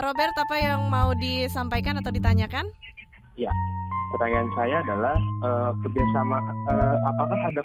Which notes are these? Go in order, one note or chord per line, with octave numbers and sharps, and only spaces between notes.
A#5
A5
G#2
F2
F#2
G2
G2
F2
F#2
F2
F#2 A#5
C6
G2 C#6
C6
G#2
A2 B5
A2 D#5
A#2 E5
D#5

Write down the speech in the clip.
Robert, apa yang mau disampaikan atau ditanyakan? Ya, pertanyaan saya adalah uh, kebiasaan uh, apakah ada